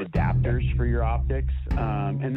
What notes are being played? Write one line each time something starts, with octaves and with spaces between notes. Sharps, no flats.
E1 C2
C#3